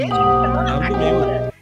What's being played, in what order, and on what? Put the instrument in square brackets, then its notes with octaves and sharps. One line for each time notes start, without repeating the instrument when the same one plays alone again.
[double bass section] B1 [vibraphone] A#3 C5 [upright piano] G4 [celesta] F#5 D#6 F#7
[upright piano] G4 [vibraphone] G#4 D#5